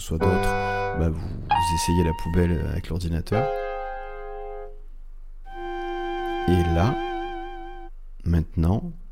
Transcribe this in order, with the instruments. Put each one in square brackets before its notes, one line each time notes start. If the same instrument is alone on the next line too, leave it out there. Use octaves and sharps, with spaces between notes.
[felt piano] G2 [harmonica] B4 [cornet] F#5
[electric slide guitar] G#5 A#5
[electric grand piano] G#4 C5 F5 G5
[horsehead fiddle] F4 G5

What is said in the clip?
soit d'autre, bah vous, essayez la poubelle avec l'ordinateur. Et là, maintenant,